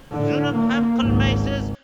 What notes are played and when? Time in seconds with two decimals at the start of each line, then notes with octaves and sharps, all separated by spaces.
0.12 A2 D3
0.55 A#3
1.00 G#1 C#2